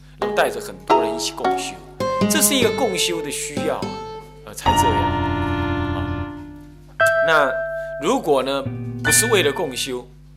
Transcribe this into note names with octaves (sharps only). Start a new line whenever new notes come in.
G#3
E4 G#4 A#5
C#4 F#4
C5
G#3
A4
C4
A4
E1 F#2 D4 F4 A#5
E5 G6
A#2 B3 G4
F#6 A6 D7